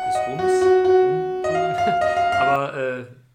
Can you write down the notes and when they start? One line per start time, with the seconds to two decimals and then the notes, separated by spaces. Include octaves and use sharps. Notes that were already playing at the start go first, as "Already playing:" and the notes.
Already playing: F#5
0.15 D#5
0.39 F#4
0.61 F#4
0.85 F#4
1.44 D#5
1.55 F5
1.78 F5
2.01 D#5
2.17 F5
2.32 F5